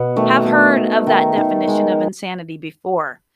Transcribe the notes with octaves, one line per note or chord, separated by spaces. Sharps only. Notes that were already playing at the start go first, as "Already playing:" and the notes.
Already playing: B2 B3
D#3 A3
A3
D#3
D#3
D#3
G#3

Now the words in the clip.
have heard of that definition of insanity before,